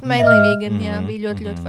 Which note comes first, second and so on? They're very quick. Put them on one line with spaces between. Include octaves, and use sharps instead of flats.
E5 D#5 F6